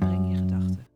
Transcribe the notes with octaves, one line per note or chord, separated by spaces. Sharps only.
F#2